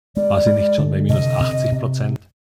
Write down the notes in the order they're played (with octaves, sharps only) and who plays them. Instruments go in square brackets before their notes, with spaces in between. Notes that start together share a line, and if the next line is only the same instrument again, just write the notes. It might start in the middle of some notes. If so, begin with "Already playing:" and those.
[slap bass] G#3 [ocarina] D5
[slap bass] G#3
D3
[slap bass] C3 [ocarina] D#5
[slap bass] C3
C3